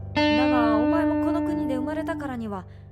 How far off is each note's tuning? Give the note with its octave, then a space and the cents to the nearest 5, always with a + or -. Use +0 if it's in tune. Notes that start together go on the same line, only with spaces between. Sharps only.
D4 +35